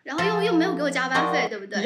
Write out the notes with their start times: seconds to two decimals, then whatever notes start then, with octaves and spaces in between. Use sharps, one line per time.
0.18 F3 A4
1.14 F3 D4 F#4 G4 A#4 D#5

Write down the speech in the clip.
然后又又没有给我加班费，对不对你？